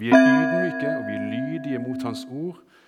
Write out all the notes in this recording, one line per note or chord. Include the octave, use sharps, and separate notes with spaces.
C4 E5 G#6